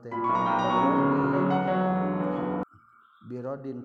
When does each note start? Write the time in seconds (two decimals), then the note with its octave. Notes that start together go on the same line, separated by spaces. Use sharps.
0.11 A#2 B5
0.24 B1 C#6
0.35 A#5
0.46 B1 G5
0.59 A#5
0.64 F#3
0.70 C#6
0.81 C#3
0.98 D2
1.15 D2
1.33 F#3
1.50 E2 F#5
1.68 F#3
1.85 E1
2.02 D3
2.20 E2
2.37 F#1